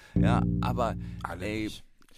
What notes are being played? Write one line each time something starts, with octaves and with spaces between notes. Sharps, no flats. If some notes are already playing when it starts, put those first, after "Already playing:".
A#1 G2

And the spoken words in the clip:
Ja, aber Alle ey, nicht.